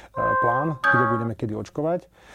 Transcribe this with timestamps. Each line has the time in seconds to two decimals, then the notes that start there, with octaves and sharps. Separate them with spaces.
0.16 C5
0.84 C#4 D#6 G6 G#6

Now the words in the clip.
plán, kde budeme kedy očkovať